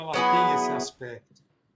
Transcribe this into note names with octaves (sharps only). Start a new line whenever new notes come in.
F#3 B3 E4 G#4